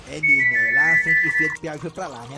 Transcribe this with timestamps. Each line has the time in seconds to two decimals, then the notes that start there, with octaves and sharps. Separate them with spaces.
0.23 C#7
0.39 B6
0.55 A6
0.71 A6
0.87 B6
1.08 A6
1.28 B6